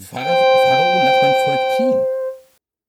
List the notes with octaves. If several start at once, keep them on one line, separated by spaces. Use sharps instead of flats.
C5 G5